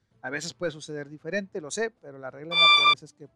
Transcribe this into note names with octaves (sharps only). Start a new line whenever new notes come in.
D6